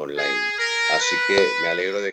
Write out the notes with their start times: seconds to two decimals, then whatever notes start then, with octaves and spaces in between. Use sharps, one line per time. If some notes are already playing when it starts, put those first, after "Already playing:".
0.17 G#4
0.59 A#4
1.00 B4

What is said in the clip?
online. Así que me alegro de